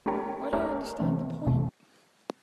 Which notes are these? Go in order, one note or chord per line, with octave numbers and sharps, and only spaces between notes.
A3 D4 G4 A#4 C#5
A3 D4 G4 A#4 C#5
C3 E3 A3
C3 E3 A3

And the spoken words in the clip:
I don't understand the point